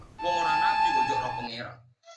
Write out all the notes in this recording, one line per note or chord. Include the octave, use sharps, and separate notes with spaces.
G#5 A5